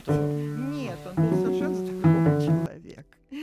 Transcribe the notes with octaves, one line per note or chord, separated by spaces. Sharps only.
D3
E3
F#3
F#3
F#3
E3
D3
E3